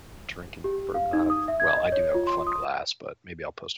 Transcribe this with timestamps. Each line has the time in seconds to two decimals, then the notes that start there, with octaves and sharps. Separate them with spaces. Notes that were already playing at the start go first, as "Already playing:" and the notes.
0.64 G4
0.94 F5
1.13 D#4
1.30 D#6
1.48 E5
1.60 G#6
1.76 D#5
1.92 C#5
2.15 F4
2.27 C6
2.47 D#6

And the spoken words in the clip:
drinking bourbon out of well i do have a fun glass but maybe i'll post